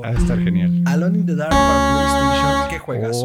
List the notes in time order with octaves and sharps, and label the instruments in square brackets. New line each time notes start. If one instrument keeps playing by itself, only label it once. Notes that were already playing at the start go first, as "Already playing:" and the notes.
[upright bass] F3
[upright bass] D2 [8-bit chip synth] C#4